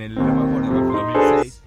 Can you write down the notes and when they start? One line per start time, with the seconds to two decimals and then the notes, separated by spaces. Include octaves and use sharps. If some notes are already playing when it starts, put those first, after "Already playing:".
0.16 D#2 D#3 C4
0.69 F2 C3
0.90 D#4 C6
1.14 D4 F#4 G#4 A4 B4 C5